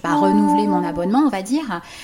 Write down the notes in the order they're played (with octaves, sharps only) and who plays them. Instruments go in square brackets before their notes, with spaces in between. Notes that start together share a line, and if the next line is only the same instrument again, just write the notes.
[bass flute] D4